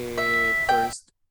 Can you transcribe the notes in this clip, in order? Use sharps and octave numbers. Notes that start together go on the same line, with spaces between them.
E5
G5